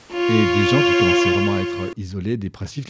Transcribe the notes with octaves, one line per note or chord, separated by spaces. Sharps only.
F4 C#5